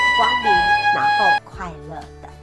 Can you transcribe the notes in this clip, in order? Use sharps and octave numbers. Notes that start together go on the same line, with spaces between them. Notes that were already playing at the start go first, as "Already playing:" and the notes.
Already playing: B5
G#5
G#5